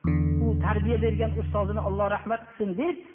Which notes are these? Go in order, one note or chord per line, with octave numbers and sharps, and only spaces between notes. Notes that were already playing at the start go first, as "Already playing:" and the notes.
E2 D3